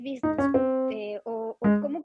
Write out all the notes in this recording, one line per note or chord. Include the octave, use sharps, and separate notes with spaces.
D#4
C#4
C4
G#3